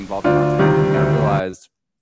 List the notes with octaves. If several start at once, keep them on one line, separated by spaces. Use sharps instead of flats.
D2 D4 F4
C3 D#3 G3
D2